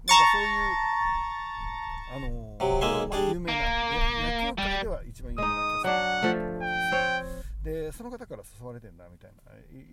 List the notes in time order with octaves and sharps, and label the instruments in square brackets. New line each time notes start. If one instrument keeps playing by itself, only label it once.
[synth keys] A5 A#5 C#6 A6
[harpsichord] C3 F#3
B1 G#3 A#3 E5 G#5 C6
G3 D4 G#4
[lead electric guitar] A#3
G3
[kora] G#3 D#4 [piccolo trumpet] D#6
[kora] F#3 D4 [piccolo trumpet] F#5
[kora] F3 A3
[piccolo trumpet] G5
[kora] C4 C5 C#5